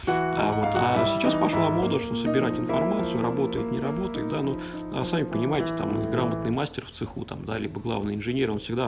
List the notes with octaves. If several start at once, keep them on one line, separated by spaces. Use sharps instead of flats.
E3 F#4 F#5
G#2
F#5
G#2 F5
F#4 F#5
G3 E4 E5
E3 D#4 D#5
G#2 E4 E5
A#3
A#2
D#4 D#5
F3
A#3 E4 E5
F3
A#3
A#3
A#3
D#4
F3
D#4
F3
E3
E3
A2
E3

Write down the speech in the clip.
А, вот, а сейчас пошла мода, что собирать информацию, работает, не работает, да, ну, а сами понимаете, там, грамотный мастер в цеху, там, да, либо главный инженер, он всегда